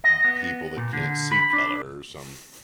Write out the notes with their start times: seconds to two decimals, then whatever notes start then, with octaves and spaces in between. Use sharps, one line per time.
0.04 D#5
0.24 B3
0.77 A#2
0.93 D3
1.32 B5
1.53 D4